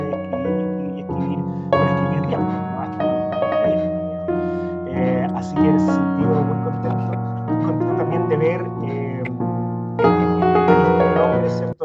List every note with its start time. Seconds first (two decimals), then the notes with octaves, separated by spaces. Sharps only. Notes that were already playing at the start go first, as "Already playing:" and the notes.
Already playing: F#2 D#3 F#3 C#5
0.13 C#5
0.33 C#5
0.44 F#2 D#3 F#3 B4
1.09 F#2 C#3 F3
1.72 F#2 C#3 F3 C#5
2.37 G#2 D#3 F#3
3.00 G#2 D#3 F#3 D#5
3.32 D#5
3.42 C#5
3.52 D#5
3.64 F2 D#3 F#3 D#5
4.28 F2 D#3 F#3 F4
4.92 F#2 D#3 F#3
5.56 F#2 D#3 F#3 D#4
5.88 C#4
6.21 A#2 F#3
6.84 A#2 F#3
7.48 A#2 F3 D#4
7.80 F4
7.91 F#4
8.00 F4
8.12 A#2 F3 F#4
8.76 A#2 F3
9.40 A#2 F3
9.99 A#4
10.04 F2 D#3 F#3 G#4
10.42 F#4
10.55 G#4
10.68 F2 D#3 F#3 A#4
10.84 B4
11.00 C#5
11.16 D#5
11.32 A#2 F3 B4